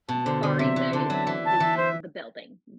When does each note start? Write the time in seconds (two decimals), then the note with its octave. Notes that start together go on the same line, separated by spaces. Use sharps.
0.09 B2 A5
0.25 D3 C5
0.43 D3 C5
0.59 C3 E5
0.76 E3 C5
0.93 D3 A5
1.10 F#3 E5
1.27 E3 E5
1.44 A5
1.60 E3 E5
1.77 C5